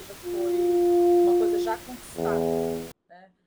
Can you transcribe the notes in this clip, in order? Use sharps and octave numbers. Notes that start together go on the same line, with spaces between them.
F4
E2